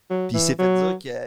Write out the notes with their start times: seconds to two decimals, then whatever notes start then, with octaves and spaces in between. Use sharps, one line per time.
0.11 F#3
0.34 E3
0.59 F#3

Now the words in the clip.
Puis il s'est fait dire qu'il